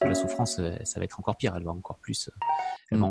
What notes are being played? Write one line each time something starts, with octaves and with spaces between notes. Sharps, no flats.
A#3 C#4 F#4 C#5 E5
A#5
G5
F#5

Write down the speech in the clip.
que la souffrance euh, ça va être encore pire. Elle va encore plus, euh, elle va Mm.